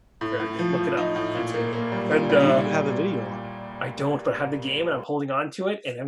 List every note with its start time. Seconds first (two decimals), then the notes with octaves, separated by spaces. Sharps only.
0.21 A2
0.40 A2
0.59 F3
0.78 F3
0.97 D#4
1.16 A2
1.35 A#2
1.54 A#3
1.73 A#3
1.92 G3
2.11 A#2
2.30 G3